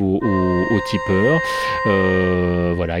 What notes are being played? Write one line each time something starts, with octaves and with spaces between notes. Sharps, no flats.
C5 A#5